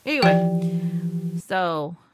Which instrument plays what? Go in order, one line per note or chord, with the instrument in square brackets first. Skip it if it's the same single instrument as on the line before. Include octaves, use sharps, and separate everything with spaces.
[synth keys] E3 F3 G4 [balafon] D5 G5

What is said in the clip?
Anyway, so